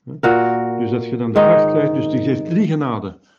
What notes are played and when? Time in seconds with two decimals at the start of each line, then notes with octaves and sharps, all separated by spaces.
0.23 A#2 F#4 A#4
1.36 G#2 D#3 D#4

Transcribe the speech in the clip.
dus dat je dan de kracht krijgt, dus die geeft drie genade,